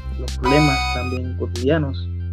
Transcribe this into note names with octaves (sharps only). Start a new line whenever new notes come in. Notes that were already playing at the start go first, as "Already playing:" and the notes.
F#5 B5 D#6